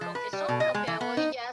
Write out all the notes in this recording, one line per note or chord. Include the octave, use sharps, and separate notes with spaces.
F3
B4
G3
B2
D#5
G#3
E3
B3
D#4